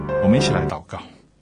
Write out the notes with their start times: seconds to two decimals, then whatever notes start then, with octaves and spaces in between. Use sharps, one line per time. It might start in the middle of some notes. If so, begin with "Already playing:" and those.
Already playing: D2 D3 G3
0.09 C5
0.36 D2 D3 G3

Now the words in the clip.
我们一起来祷告：